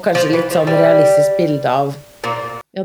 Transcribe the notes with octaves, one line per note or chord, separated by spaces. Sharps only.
F3
E3
F3
G3
A#2 A#3